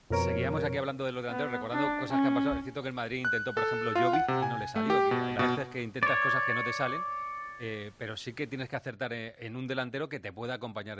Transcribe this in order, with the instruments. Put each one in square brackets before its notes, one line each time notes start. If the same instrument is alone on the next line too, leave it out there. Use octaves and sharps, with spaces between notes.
[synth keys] F2 B2 A#4 C#5 D7
[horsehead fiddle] B3
D4
C#4
[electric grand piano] F#6
A4
F4
F#5
C3
G#5
A3
G4
B2
B2
[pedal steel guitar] C#5 D5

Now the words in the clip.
Seguíamos aquí hablando de los delanteros, recordando cosas que han pasado. Es cierto que el Madrid intentó, por ejemplo, Jovic y no le salió, que hay Claro. veces que intentas cosas que no te salen, eh, pero sí que tienes que acertar eh, en un delantero que te pueda acompañar